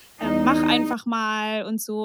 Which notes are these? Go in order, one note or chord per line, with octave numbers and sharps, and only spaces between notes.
E2 D#4